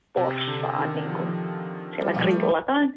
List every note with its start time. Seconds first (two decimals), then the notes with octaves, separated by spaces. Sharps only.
0.17 C3
0.47 D3
0.78 D#3
1.09 F3
2.01 G3
2.07 F3
2.14 G3
2.23 A3